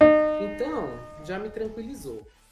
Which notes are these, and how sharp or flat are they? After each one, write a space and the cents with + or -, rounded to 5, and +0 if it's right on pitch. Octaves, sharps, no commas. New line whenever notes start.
D#4 -30